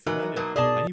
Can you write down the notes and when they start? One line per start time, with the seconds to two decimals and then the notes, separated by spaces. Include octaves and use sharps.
0.06 E3 D#4 F#4 A#4 D#5
0.36 B2 F#3 A#3
0.56 B2 G#4 D5 D#5 A5